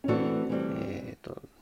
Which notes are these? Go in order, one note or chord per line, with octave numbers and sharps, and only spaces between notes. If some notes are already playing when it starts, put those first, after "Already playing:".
C#4
E3 A3 C4 D4 F#4
E3 G3 C4